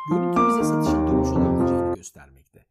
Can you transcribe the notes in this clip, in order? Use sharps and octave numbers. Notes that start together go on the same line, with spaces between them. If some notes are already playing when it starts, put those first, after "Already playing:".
Already playing: C6
F3
A#3 D6
D#3
D#2
C3
F2
F3